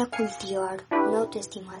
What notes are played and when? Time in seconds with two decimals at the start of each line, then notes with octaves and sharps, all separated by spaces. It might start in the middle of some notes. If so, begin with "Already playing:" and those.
0.13 F5 G#5 C#7
0.91 D4 E4 F#4 G4 B4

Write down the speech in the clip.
a cultivar una autoestima